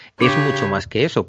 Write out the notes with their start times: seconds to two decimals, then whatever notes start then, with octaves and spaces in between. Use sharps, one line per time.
0.21 C#3 D4 G4 C#5 D6